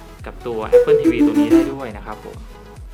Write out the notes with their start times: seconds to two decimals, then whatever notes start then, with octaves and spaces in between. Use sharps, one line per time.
0.73 B4
0.88 A4
1.04 E4
1.19 D4
1.35 D4
1.50 E4